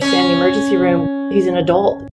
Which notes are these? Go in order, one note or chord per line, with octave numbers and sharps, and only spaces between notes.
C#4